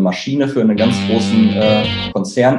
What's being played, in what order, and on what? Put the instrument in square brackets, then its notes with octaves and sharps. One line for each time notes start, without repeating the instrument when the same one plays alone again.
[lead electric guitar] G2
[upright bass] A2 D3 [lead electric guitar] B3 B4
[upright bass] F#1 [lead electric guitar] A#3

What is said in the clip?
Maschine für einen ganz großen äh, Konzern